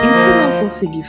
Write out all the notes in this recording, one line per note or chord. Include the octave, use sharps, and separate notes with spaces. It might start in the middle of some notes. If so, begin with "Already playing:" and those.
Already playing: A#3 D#5
F3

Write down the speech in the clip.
E se não conseguir